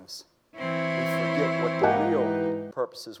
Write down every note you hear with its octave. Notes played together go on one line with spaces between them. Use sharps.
E3 C4 E4 C#5
G#2 A#3 D#4 G4 F#5
E3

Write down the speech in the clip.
us. We forget what the real purposes